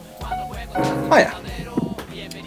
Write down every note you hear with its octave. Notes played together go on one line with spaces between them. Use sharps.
F#5
C#2 C3 D#3 G#3 C#4 F#5